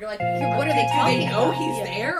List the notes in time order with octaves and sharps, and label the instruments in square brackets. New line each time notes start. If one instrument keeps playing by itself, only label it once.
[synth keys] A#2 F3 F5
G#5
G#5
G#5
A#5
C3 F3 G#5
A#5
A#5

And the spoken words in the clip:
You're like, You're- what are do- they do talking they know about? he's Yeah. there?